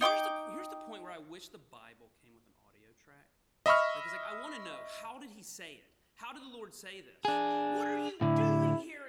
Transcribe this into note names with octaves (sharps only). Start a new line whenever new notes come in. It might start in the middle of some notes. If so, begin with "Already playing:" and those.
D#4 G5 C#6 D6
D#5 E5 B5 C#6 F6
D4 G#4
A2 D3 E4